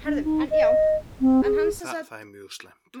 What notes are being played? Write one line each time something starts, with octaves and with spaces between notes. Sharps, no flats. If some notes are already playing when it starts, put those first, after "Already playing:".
D4
D#4
D#5
C4
G#4